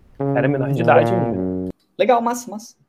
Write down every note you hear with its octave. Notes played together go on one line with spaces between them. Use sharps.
C#3
C#3
A#2
F#2